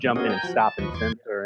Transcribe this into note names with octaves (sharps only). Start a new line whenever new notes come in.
A#3 B3 C#4 F#4 G#4 D#5
G5 G#5 A#5 G6
F3 F#4
A5
D#2 F3 B4 D#5 C#6
E2 C6 D6 G#6